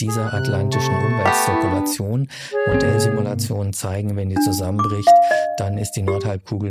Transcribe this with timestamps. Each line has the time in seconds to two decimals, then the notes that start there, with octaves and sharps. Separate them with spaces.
0.07 G#4
0.27 C3 F#6
0.72 A3 A5 C#6
1.25 B3 G4
1.49 E4
1.70 D4
2.52 G#4 C#5
2.71 A1 C4
2.85 G#2 C3 A#3
4.36 D4
4.79 D6
5.07 F5
5.31 D#5
6.08 G4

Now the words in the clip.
dieser atlantischen Umweltzirkulation. Modellsimulationen zeigen, wenn die zusammenbricht, dann ist die Nordhalbkugel